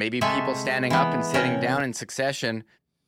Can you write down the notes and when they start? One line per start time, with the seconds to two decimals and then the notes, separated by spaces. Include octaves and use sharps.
0.21 C3 G#3 A3 A4 E5 G#5
0.90 E3 B3
1.34 C3 C#4 A#4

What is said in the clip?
Maybe people standing up and sitting down in succession